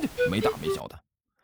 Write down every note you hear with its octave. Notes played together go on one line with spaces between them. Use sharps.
B4
A4
G4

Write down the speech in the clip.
这没大没小的。